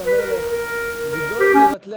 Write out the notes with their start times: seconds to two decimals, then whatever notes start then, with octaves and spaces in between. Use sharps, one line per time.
0.05 B4
0.19 A#4
0.33 A#4
0.49 A#4
1.10 A#4
1.39 G4
1.54 C#4